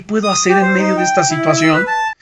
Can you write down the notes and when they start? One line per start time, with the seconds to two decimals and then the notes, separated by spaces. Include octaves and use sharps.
0.23 D#6
0.49 G4
0.62 C5
0.78 D#4
0.97 G5
1.30 E4
1.56 E6
1.74 B4
1.87 A5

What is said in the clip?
puedo hacer en medio de esta situación?